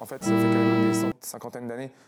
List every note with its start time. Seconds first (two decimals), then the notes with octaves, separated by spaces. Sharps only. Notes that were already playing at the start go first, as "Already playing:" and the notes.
0.24 A#2 G3 E4